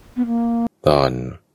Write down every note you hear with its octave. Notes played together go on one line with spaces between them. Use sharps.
B3
A#3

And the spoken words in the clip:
ตอน